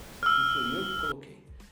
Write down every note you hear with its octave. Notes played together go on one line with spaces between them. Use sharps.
E6 F6